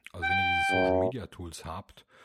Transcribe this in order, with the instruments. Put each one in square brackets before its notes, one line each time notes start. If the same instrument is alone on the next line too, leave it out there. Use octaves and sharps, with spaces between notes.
[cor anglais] G5
[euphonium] F#2